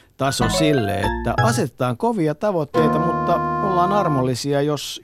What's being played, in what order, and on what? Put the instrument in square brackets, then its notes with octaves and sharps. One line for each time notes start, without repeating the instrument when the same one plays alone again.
[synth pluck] F#6
G#1 E3 F#5 B5 C6 A6
C#5 E5
F5 G6
A#1 A5 A#5 G#6 A6
G#2 B2 G#5 E6 G#6
[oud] D#2 B3 [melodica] F4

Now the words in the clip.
taso sille, että asetetaan kovia tavoitteita, mutta ollaan armollisia, jos,